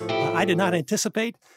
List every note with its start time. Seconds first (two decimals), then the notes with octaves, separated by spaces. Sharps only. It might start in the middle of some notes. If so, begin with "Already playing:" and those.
Already playing: A2 F3 A3
0.09 E4 G4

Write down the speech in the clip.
uh, I did not anticipate